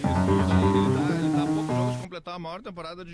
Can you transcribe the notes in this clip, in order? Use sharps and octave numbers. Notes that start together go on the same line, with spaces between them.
F2
F#2
G2
F#2
F#2
G2
G2
C3
D3
E3
D#3
D3
D#3
B2